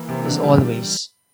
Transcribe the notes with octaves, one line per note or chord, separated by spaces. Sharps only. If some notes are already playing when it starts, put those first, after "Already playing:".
Already playing: E3 A#3
C3
D3
G3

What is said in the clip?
is always